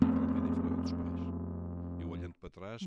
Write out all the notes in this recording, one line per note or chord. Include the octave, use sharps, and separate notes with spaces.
F2 A3 B3 C4